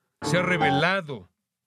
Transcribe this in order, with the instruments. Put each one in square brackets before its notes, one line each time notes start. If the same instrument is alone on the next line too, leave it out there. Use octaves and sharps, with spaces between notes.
[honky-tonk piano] D#2 A2 D3
[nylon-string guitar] F#2 G5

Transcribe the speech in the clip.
se ha revelado,